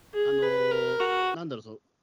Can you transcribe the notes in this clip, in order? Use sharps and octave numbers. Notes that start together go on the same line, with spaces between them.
G#4
B4
A#4
F#4